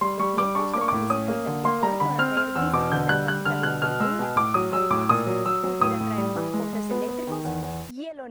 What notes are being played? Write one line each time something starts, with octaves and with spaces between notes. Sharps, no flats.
G3 C6
G3 C#6
G3 D6
D4 C#6
A#3 D6
C#6
A2 D6
C#4 D#6
A#3
D3
A#3 C6
G3 A#5
D3 B5
C4 F6
C4 F6
E2 E6
B2 D6
D3 G6
G3 F#6
G3 F#6
D3 F6
B2 F#6
B2 F6
G#3 E6
B2
A2 D6
F#3 D#6
F#3 E6
A2 D6
A#2 D#6
F#3
F#3 E6
F#3
A2 D#6
A2
G3
E3
G#3
G#3
B3
B3
D#3
E2
E2